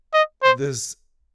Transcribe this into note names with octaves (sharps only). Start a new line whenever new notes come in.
D#5
C5